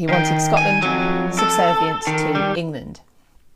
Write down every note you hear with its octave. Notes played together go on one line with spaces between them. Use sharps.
D#3 G5
G#5
F2 F#3
A4
D#3
G3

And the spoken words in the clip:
He wanted Scotland subservient to England.